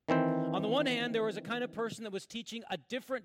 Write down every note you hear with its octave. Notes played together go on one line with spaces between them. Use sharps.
D#3 E3 C4 C5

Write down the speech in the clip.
On the one hand, there was a kind of person that was teaching a different